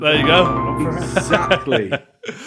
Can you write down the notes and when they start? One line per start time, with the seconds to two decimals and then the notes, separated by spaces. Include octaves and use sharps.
0.14 C2 A#2
0.24 D6
0.35 C6
0.45 D6
0.56 C6
1.30 D#6
1.41 D6